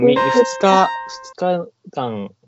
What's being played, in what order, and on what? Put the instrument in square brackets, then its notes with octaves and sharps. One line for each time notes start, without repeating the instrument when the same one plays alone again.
[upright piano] C5 [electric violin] A#5
[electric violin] A#5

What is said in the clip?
み連続？2日、二日間、